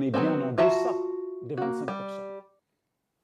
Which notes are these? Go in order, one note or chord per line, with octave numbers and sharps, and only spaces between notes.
F#3 G3 B3 C4
F4 F#4 E5 A5 A#5
A#3 F#4
G3